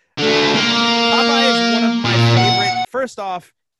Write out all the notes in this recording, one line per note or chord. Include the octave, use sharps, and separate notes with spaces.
D3 A3
A#3
A#2
F#5